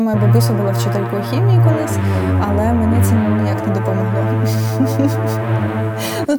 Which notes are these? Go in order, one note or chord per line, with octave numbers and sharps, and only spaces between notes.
A#2
A2
G2
F#2
F2
F2
G2
G#2
A2
A#2
A2
G#2
A2